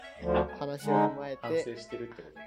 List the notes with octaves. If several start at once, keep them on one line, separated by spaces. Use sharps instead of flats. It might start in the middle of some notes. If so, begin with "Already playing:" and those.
D2 D3 F3
D3 G#3 D#4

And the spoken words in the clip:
話を踏まえ反て、省してるってことだ。